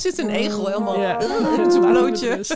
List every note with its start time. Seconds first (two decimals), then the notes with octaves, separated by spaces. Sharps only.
0.15 G#3
0.71 A#3
1.28 C#4
1.41 D#4
1.56 F4